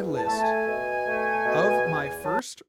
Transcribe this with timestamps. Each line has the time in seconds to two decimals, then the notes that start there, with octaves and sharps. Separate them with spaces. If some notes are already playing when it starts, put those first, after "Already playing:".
Already playing: E2
0.16 A5
0.28 A3
0.41 G#5
0.67 B2
1.06 A3
1.45 B2
1.85 E2
2.23 F#3 A5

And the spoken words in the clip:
list of my first